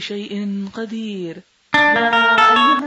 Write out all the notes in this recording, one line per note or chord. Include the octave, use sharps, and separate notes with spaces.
D4
A#3
A#4
A4
C#5